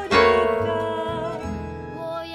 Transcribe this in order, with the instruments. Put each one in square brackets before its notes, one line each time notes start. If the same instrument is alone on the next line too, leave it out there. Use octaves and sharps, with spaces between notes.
[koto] A3 A#3 B4 C#5